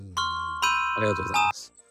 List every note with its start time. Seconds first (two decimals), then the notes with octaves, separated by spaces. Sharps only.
0.17 C6 C#6 F6
0.62 B5 C6 E6 G6 D#7
1.34 G#5 A#5 D#6 E7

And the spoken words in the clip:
うんありがとうございます。